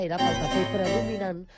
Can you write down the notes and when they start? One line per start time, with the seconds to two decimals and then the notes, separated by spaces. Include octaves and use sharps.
0.18 A2 F#3 C4 G5
0.27 C5
0.34 B4
0.43 C5
0.51 A2 F#3 C4 D#5
0.84 A2 G3 C4 E5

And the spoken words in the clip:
era pel paper predominant